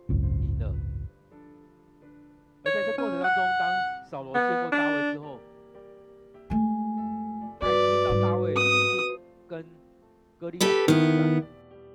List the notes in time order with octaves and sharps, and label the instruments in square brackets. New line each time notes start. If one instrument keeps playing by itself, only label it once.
[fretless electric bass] G#1 C#2 F#2
[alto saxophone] C#5
C#4
F#5
B3
D4
[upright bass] G#3 A3 [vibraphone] G#5
[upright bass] G2 [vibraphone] F#4 B4 [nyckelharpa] D5
[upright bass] G#2 G3
[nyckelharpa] D#6
[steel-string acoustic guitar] G4 A4 B4
[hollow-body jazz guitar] D#3 [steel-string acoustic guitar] B3 E4